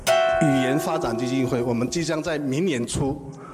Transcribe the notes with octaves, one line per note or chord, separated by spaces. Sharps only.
F4 F#4 E5 G5